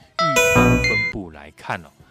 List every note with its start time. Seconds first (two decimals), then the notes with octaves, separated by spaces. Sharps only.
0.19 E5
0.36 B4
0.56 A#1 B2
0.84 C7